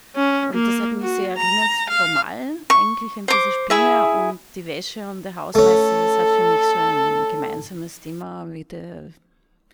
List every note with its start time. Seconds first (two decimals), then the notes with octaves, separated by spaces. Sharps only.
0.16 C#4
0.54 A#3
1.02 F#4
1.37 A#5
1.90 F5
2.70 C#6
3.28 C5 D6
3.70 E4 G#4 E5
5.55 A3 C#4 A4